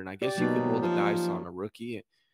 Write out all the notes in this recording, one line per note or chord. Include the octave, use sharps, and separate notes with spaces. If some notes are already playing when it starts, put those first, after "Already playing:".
G4 D5
B2 F#3 A#3 D#4
F3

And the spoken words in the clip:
And I guess you could roll the dice on a rookie